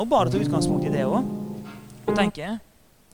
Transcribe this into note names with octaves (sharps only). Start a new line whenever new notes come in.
B2
D3
F3
G3
G#3
G#3